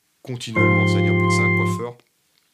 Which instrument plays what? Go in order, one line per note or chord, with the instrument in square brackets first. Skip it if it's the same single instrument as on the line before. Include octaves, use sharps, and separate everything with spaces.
[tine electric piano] G#2 F3 [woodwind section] F4 G4 C6